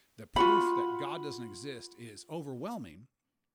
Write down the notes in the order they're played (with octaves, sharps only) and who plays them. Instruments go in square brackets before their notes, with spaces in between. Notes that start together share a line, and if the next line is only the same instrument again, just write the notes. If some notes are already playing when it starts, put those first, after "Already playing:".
[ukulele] F4 F#4 B5